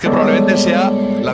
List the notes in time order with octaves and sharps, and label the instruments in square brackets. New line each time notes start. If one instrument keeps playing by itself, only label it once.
[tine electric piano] G3 G#3 B3 A4 C#5 D5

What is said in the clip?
que probablemente sea la